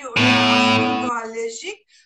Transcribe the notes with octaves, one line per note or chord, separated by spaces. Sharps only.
A2 B3